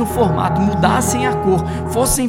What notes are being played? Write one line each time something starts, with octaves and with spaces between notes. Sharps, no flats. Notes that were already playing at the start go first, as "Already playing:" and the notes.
Already playing: E2
B2
B2
E2
E2
B2
B2 G#4
E2
E2
B2
B2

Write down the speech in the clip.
o formato, mudassem uhum. a cor, fossem